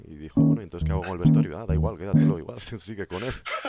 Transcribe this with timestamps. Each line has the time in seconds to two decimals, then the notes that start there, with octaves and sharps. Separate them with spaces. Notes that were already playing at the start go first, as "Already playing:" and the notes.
0.37 D#3 A#3 C#4
0.81 D#2
1.25 D#3 A#3 C#4
1.69 D#2
2.13 D#3 A#3 C#4